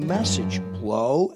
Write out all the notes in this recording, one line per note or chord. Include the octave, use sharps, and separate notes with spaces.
F#3
F3
G2
F#2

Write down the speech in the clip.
message blow